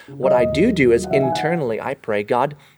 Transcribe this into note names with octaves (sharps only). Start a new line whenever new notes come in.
C#3
F#3 D#5
D#2
D#2
F#3
D#2
F#3
F#5
D#3 E5
D#3 G#5
F#5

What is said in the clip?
What I do do is internally, I pray, God,